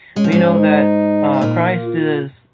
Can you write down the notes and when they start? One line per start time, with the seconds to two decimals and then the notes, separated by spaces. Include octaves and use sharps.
0.16 G#3 C#4
0.24 F3
0.32 G#2 G#3
0.58 D#4
1.41 A#2 A#3
1.83 F4